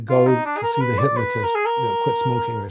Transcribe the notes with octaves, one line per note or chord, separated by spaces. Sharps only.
F4
D#4
D4
G#4
A#4
A#4
B4
D5
B4
A#4
G#4
A#4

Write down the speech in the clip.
go to see the hypnotist, you know, quit smoking or